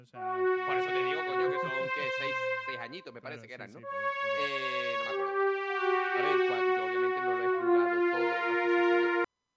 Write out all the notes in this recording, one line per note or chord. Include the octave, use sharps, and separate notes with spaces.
F#4
C5
C#5
C#5
G4
F#4
F4
A#4